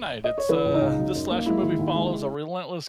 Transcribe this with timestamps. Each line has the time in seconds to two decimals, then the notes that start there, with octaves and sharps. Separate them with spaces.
0.24 D#5
0.38 C#5
0.49 E3 B4
0.65 C#2
0.74 D#4
0.82 C#2
0.99 F#3
1.15 F#2
1.31 A#3
1.46 G#3 E4
1.63 D#2
1.79 D#2
1.95 G#3